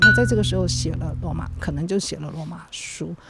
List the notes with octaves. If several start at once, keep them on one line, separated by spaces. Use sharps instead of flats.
E1 B1 B2 F#6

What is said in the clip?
那在这个时候写了罗马，可能就写了罗马书，